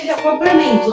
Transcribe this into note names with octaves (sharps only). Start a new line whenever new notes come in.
A#4 A5
F#3 D4 F#4
D5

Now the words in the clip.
Eles é complemento.